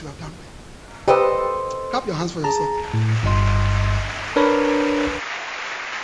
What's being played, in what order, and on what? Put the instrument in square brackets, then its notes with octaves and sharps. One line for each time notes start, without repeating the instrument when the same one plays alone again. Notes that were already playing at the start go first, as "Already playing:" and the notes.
[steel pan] G4 B4 [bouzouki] A4 C5 D#5
[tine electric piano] G#4 A5 A#5
A2
G1 G2 D#5 C6
D4 A#4 B4 C#5 D5 B5